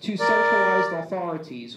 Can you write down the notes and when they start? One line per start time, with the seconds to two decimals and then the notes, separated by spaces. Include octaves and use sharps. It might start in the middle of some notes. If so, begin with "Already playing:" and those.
0.20 A#4 D5